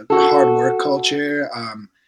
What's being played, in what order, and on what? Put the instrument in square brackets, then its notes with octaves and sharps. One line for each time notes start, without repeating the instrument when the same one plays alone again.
[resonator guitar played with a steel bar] F#4 A4